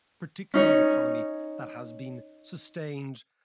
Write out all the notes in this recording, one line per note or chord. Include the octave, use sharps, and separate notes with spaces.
C#4 D#4 C#5